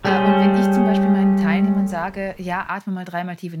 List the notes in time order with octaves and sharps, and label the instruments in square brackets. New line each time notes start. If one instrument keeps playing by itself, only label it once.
[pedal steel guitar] G3 A3 C#4 G#4 C5